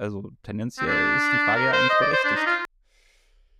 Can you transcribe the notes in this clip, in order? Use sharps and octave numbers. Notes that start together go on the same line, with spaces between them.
C4
D4
A#4
C5
D#5
D5
C5
D4
D#4
F4